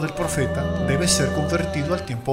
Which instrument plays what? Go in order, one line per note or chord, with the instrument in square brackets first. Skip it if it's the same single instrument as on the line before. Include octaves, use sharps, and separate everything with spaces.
[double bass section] E2 F#3 [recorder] D5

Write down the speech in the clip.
del profeta debe ser convertido al tiempo